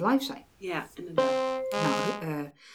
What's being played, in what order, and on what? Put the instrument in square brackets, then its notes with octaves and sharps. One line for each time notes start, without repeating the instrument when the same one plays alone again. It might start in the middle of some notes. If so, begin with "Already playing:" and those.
[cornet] C4 [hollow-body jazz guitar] C5
[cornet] G#3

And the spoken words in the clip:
live zijn. Ja, inderdaad. Nou, de, eh,